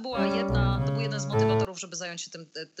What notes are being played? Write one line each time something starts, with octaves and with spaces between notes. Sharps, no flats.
G3 C#4
B1
C#3
A2 A3